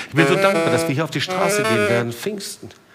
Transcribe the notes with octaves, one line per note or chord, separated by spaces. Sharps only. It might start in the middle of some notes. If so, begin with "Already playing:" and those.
C#3
G3
E3
F#3
G3
G#3
A3
G#3
G3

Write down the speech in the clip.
Ich bin so dankbar, dass wir hier auf die Straße gehen werden, Pfingsten.